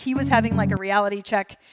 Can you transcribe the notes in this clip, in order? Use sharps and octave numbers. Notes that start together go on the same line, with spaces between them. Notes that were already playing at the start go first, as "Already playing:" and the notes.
F#1 C#4
A3
F#2 C#3 G3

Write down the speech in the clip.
he was having like a reality check,